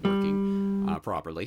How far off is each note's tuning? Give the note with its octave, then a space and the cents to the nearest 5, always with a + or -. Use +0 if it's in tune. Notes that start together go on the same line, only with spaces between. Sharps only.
G3 +10